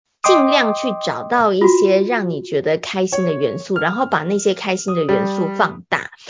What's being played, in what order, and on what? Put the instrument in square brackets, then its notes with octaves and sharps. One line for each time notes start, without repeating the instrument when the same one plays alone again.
[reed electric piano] D#5 G5 C6 D6 D#6
[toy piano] F4 F#4
[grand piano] C#5
F6
D#6
G3